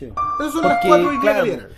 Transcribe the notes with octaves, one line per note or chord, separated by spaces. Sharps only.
D6
F5
C#6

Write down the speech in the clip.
Esas son las cuatro ideas claro, que.